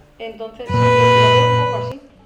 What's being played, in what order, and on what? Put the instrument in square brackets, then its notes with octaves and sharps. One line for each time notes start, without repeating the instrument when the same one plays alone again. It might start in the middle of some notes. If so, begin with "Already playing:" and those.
[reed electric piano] F#2 A#2 [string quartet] B4